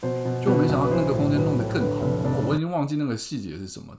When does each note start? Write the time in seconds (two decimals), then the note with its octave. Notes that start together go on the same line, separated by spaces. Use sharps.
0.03 B2 C5
0.25 B2
0.47 B2 B4
0.69 B1
0.83 B4
0.91 E3 C5
1.14 A2
1.36 B1 B4
1.58 A2
1.80 D3 B4
2.02 F1 B4
2.24 F1 D4